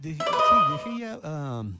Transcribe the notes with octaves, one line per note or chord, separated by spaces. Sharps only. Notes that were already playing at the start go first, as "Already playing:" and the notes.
E5
D5
B4
D#5